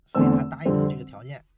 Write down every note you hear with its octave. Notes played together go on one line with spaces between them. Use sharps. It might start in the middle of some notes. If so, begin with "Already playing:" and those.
E2 D3 A3 C4 E6
F2 D3 G3 C4